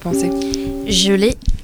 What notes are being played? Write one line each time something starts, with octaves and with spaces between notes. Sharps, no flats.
C#4 G4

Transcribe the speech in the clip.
pensé? Je l'ai